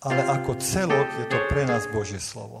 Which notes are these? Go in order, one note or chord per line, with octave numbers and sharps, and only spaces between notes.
C3 F4 F5
G4 A4 D#5
D4 G#4 C5 C#5
G#4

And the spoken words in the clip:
Ale ako celok je to pre nás Božie slovo.